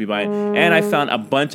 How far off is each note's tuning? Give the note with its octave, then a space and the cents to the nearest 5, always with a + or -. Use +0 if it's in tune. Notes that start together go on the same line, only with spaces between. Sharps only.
G#3 -10